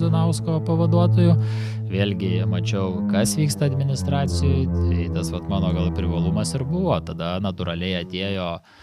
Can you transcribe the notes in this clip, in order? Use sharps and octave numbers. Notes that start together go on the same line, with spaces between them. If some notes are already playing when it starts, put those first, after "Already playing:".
Already playing: A2
A2
A2
G#2
G2
F#2
F2
F2
E2
F#2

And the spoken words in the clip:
Dunausko pavaduotoju. Vėlgi mačiau, kas vyksta administracijoje, tai tas vat, mano gal privalumas ir buvo. Tada natūraliai atėjo